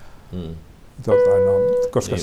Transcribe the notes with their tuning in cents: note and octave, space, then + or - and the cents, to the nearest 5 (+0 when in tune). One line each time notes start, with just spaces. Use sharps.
B4 +0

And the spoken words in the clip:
Hmm. Tota, no, koska niin.